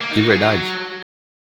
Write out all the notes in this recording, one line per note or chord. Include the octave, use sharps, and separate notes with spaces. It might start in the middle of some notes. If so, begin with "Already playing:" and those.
A#3
D#4
F#4
G#4
F#3